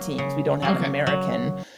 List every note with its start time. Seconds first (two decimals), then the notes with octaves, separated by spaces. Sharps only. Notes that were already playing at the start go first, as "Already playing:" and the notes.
Already playing: F#3 A#3
0.18 C#3
0.62 F#3 A#3
1.07 F#3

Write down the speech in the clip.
teams. We don't have Okay. an American.